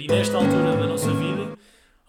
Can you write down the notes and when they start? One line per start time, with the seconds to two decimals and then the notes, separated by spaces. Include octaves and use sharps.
0.09 G#2 B4 D#5
0.40 D#3 A#3 C#4
0.72 G#2
1.02 D#3 A#3 C#4